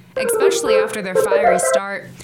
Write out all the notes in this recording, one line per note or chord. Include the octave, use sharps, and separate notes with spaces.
C5
A#4
A4
G4 A#4
A4 C5
A4 C5
A#4 D5
F5
C5 E5
C5 E5